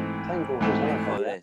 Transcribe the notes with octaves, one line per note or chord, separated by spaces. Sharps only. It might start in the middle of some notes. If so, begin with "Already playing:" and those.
Already playing: G#2 E3 A3 C4
G#2 E3 A3 C4